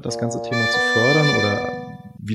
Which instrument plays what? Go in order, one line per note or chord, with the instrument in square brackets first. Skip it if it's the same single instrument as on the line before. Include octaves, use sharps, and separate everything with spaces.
[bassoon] A#2
[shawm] D5
[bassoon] B3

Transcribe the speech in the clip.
das ganze Thema zu fördern oder wie